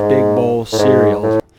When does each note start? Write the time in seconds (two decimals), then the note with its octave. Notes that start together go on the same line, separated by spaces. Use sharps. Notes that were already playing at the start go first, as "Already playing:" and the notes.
Already playing: G#2
0.73 A2
0.79 G#2
1.23 A2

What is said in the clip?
Big Bowl cereal